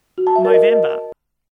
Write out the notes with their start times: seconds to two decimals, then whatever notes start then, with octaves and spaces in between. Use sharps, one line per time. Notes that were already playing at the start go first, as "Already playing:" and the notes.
0.18 F#4
0.27 A5
0.36 E5
0.45 A#4
0.54 D#5